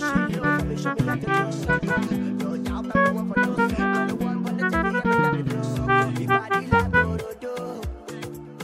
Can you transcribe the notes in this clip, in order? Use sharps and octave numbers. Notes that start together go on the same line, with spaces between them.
D4
C#4
F#3 A#3 D4
E3 G3
D3 F#3 D4
C#4
B2 D3
F#3 D4
C#3 E3
F#3
C#3 E3 G4
D3 F#3 B4
E3 G3
B4
G3 B3
G3 B3
F#3 A#3 C#5
G3 B3 B4
G3 B3 A#4
G3 B3 G4
F#3 A#3
F#4
E4
G4
B4
F#3 A#3 A#4
D3 F#3
C#3 E3
B2 D3
G4
G4
G4
F#2 A#4
E2 G2 B4